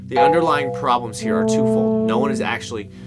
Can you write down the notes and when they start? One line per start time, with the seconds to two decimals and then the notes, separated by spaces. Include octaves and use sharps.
0.16 B4 F5 G#5
1.22 A3